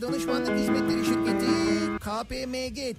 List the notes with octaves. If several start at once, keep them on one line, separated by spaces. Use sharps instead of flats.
E3
B3
G#3
A2
E3
A2
G3
A2
G#3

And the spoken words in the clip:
Danışmanlık Hizmetleri Şirketi KPMG